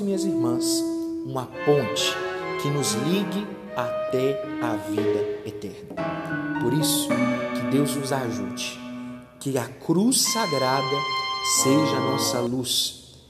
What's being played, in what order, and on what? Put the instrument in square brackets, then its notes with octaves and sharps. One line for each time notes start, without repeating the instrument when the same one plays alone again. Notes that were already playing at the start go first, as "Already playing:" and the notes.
[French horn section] E4
[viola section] F3 D4 C5 A5 C6
F#4 C#5 E5 G#5
E3 E4 G#4 C6
G#3 A4 G5
E3 F#3 G#3 D#4
[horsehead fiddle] D#5
D#4
[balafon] G#4
[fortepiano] G#1 E3 E5
[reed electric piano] D#3 D4 F#6
[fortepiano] A#5
[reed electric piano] D4 C#5 G#5
[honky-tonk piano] B2 D5 C#7
[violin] C6
[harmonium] G4
A2 A#3 C#4